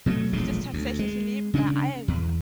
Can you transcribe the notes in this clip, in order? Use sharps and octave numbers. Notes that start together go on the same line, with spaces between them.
B2 F#3 G#3 A3
E1 A#1 A2 G#3
D2
G#3
C#3 C#4 D4
E2